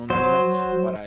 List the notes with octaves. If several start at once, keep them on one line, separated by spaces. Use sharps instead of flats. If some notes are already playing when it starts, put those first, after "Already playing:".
F#3 C5